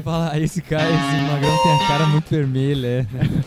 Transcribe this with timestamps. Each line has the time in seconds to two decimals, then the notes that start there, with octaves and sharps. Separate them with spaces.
0.78 C#3
1.43 C5 A#5
1.81 G3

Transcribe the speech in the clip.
fala, "Ah, esse cara, esse magrão tem a cara muito vermelha, é.